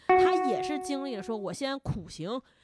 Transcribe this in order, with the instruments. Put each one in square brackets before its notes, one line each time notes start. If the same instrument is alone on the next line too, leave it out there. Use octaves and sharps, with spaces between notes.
[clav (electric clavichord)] F#4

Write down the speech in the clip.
他也是经历了说，我先苦行，